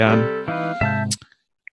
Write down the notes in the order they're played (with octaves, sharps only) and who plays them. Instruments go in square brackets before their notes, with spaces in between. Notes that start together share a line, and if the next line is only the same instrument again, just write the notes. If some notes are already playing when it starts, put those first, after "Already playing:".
[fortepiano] C3 G3 [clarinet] A4
[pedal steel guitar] E3 D#4 B4 [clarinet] F5
[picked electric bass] G#2 C3 G#3 [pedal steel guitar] E5 A5 G6